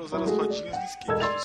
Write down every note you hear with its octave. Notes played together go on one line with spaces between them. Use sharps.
F#3 E4
G#3 A3 F#4 G#4
D5
F#5 G5
E1 A4 D#5 E6 G#6
D5 C6 E6 A6 F7